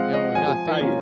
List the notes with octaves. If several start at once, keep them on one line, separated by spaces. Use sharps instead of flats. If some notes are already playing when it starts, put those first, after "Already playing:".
Already playing: F3 G#3 C4 F5 F#5
D#5
F3 G#5
A#3 C#4 F4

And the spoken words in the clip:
Eu já aí. tenho.